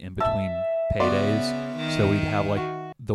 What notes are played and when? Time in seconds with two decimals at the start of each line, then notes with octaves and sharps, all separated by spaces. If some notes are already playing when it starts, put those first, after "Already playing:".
0.20 E5 A5
1.00 C#3 B3 F#4 D5 C6
1.77 D#3
2.57 F#4